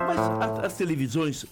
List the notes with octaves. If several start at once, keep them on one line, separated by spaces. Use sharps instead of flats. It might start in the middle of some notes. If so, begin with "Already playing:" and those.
Already playing: F3 C5 E5
A2